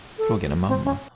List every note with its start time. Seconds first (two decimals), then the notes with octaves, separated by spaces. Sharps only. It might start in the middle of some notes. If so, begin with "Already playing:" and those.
0.18 A4
0.68 C4
0.85 C#4